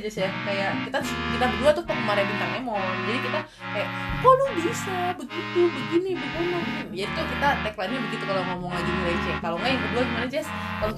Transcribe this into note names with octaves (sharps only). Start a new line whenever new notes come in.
B2 F#3 A#3 D#4
D#2 D#3 A#3 F4 G#4
B2 G#3 B3 D#4 F#4
A#2 G#3 B3 F#4
A#2 F#3 C#4
G#2 F3 A#3 C#4
A#2 G#3 D#4 G#4
C#3 F3 B3 D#4 G#4
D#2 D#3 F#3 A#3 F4
D#3 A#3 C#4 F#4
D#2 D#3 G#3 C#4 F#4
F2 D#3 F#3 C#4 F4
F#2 F3 G#3